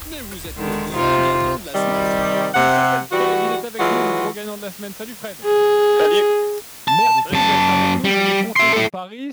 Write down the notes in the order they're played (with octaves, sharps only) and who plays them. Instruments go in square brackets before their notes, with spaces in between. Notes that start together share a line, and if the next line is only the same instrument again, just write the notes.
[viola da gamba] D3 D#3 G#3
C3 D#4 F4
[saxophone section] C3 D#3 G3
C3 F#5
E3 G3 F#4
E3 F#3 G#3 F4 F#4
[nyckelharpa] G#4
[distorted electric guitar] A5
F#2 A5
G3
E5 C6
E4 A4